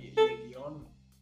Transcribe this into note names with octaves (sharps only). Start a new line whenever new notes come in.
A4